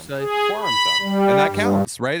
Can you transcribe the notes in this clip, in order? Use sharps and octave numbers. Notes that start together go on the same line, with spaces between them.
G#4
B5
G3
G2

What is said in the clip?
so- His forearms down, and that counts, right?